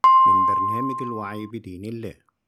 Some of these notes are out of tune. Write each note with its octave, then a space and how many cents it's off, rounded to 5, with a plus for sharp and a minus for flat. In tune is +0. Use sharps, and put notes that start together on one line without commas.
C6 +10